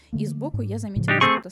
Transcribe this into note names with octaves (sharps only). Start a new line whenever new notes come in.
D3 A3 A#3
G#2
A2 C#3 F3
D4 D#4 G4
A3 C4 G#4 C#6